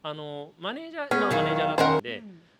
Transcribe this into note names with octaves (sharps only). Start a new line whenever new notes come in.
B3 C#4 G#4
E2 D#3 F#3 F5
E2 D#3 C#4 A#4 C5 F#5